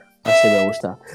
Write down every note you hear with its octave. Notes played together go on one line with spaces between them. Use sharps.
E5